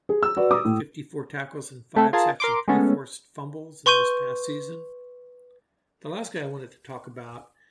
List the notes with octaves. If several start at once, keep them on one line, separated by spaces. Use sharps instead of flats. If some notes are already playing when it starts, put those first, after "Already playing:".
G#4
E6
F#4 B4 D5
D6 D#6
A2
A3 C4 A4
F4 G#4 A#4 A5
A#4 C6 D6
G#3 A3 B3 C#4 A4
B4 C6 C#6 G6 D#7